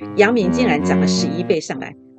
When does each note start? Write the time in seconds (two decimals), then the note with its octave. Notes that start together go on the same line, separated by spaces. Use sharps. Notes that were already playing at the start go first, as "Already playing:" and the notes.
Already playing: G#2
0.40 E2
0.79 F#2
1.18 A#2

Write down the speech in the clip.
阳明竟然涨了十一倍上来，